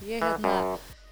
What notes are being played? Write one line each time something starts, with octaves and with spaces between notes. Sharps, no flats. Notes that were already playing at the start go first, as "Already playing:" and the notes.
E3
F#2